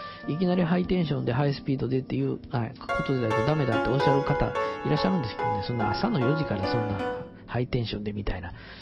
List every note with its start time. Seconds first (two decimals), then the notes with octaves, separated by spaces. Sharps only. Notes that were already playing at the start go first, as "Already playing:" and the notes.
Already playing: D5
2.89 C#5 F5
3.30 A4 C#5
3.72 C#4 F4
4.00 G#4 B4
4.28 G#4 B4
4.55 A4 C#5
4.97 A4 C#5
5.39 G#4 B4
5.80 F4 G#4
6.21 C#4 F4
6.63 B3 D4
6.99 B3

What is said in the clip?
んいきなりハイテンションでハイスピードでっていう、はい、ことでないとダメだっておっしゃる方いらっしゃるんですけどね、そんな朝の4時からそんなハイテンションでみたいな